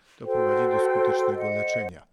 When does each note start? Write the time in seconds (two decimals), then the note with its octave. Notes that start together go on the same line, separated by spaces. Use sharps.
0.24 F#4 A4 C5 G5
1.32 C5 D#5 F#5